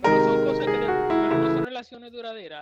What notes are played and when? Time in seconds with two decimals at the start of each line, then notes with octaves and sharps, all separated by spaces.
0.04 C3 D#3 G#3 A#4
0.67 G#4
0.88 F#4
1.10 E4
1.31 C#3 E3 A3 E4